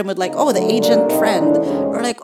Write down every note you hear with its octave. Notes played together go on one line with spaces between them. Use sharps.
C#3 F3 A#3 D#4
D3 F#3 A3
C#3 F#3 A#3 D4
A#2 G3 C4 D#4
C#3 E3 A3 D4
F2 C3 F3 G#3 C#4